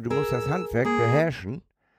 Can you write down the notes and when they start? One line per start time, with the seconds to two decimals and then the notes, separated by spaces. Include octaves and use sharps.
0.10 G#4 A#4 E6
0.85 A#3 G#4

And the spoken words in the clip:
du musst das Handwerk beherrschen,